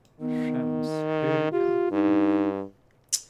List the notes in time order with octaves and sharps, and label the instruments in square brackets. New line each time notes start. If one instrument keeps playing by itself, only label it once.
[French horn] D#3 [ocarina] B3
[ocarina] D4
[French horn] F4 [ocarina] G4
[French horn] G2 [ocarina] D#4